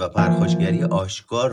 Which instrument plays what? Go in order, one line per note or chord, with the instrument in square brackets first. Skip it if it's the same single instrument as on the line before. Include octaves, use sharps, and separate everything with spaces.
[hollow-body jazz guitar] E3 F3 A#3 E5 G#5